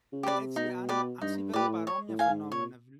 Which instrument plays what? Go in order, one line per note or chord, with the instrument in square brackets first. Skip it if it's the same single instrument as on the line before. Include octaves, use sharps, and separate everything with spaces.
[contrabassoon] C#3
[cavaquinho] G4 B4 D5
[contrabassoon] C3
[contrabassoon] B2 [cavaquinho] D#4
[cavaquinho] G4 B4 D5
[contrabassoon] G2 [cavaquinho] D#4
[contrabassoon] A2 [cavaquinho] G4 B4 D5
[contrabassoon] A#2
A2
[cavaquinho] C#5
[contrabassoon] A2
[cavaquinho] F5 G#5
[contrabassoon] G#2
[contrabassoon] A#2 [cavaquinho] C#5